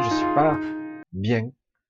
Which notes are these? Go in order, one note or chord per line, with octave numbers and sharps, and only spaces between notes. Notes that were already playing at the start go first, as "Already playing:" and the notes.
Already playing: F4 G#4
D#4
F4
D#4